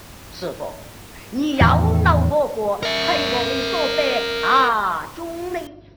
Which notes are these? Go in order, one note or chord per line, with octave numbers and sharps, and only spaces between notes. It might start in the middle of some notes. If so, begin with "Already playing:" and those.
E2 A2 D#3
A#4 E5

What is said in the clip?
师傅，你要闹伯父推过雷说白大军呢？